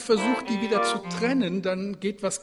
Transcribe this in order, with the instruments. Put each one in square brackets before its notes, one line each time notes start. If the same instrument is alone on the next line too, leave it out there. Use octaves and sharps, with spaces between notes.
[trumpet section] A#3 D4 A4 C5 G5 [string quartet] E4
[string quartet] G3
[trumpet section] A#3 F4 A#4 D5
[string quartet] F3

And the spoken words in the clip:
versucht, die wieder zu trennen, dann geht was